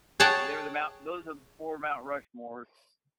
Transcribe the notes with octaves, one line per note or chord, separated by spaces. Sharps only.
G#4 C#5 F#5 G5 A5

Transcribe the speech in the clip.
they were the Mount. Those are the four Mount Rushmores